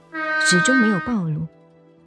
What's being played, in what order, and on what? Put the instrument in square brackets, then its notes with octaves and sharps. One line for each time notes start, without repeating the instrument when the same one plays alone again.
[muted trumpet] D#4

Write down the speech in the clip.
始终没有暴露。